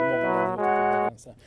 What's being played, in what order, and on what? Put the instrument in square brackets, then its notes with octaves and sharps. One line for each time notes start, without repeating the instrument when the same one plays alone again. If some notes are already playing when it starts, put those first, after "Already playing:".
Already playing: [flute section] E4 B4 E5
[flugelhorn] F#3
[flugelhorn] G#3 [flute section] F#4 C#5 F#5